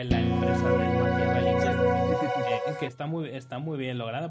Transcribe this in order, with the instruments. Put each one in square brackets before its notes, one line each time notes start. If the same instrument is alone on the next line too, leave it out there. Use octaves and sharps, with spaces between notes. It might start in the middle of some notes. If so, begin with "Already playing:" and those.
[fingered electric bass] F2 A#2 [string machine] B4 C#5 F#5